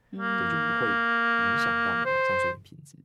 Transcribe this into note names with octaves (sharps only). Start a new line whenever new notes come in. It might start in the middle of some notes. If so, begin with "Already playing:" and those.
A#3
C5